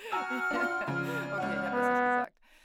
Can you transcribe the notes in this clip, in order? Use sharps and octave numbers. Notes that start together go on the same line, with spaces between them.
F#4 F#5 G#5 A#5 E6 F6
D4 F4 C6
C#3 F3 D5 F6
C#2 C#4 F#5
B3